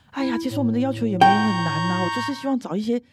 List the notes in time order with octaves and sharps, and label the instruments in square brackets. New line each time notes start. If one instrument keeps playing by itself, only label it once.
[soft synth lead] E4
A2
[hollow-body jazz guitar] G5 [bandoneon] A#5 C#6 G6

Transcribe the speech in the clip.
：“哎呀，其实我们的要求也没有很难呐、啊，我就是希望找一些